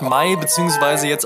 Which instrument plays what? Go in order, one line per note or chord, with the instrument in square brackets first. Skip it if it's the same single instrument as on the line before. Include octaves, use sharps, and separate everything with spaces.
[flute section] B4 A#5 C6
D#5
B4 E5 B5
A4 G#5 A5 G6
G4 D5 D#5 F5
A#4